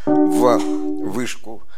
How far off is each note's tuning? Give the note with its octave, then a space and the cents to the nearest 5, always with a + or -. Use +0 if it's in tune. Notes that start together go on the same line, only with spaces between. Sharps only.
D4 +35 F#4 +40